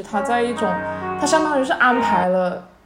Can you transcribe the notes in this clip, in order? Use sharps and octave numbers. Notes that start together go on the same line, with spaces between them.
F#2 D#3 G#3 C#4
D#4
F#4
F#2 D#3 G#3 D#4 A#4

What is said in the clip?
它在一种，它相当于是安排了